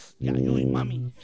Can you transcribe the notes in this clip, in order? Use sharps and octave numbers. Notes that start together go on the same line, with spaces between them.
C2 B2